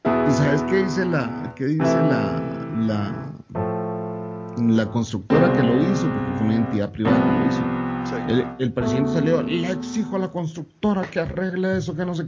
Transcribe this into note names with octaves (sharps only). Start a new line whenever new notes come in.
E2 B2 B3 E4 G#4
C3 E3 A3 E4
A2 F3 A3
C2 B2 G#3 C4
C2 C3 F3 B3
E2 B2 A3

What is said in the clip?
¿Y sabes qué dice la, qué dice la, la, la constructora que lo hizo? Porque fue una entidad privada que lo hizo. El, el, presidente salió, le exijo a la constructora que arregle eso, que no sé